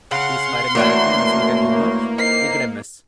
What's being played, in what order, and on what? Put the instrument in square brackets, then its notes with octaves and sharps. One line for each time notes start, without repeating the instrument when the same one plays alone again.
[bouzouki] C#3 [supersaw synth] F5 F#5 [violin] C6
[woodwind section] F#2 A3 [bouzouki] E3 D4 F#4 [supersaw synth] A#3
[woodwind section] C4 D#4 A#4 [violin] C7